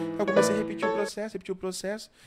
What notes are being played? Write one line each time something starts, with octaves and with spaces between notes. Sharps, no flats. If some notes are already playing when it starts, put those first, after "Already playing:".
Already playing: G#2 E3
C#5
A2 E3 B4 D5
A4 C#5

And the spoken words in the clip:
Aí eu comecei a repetir o processo, repetir o processo.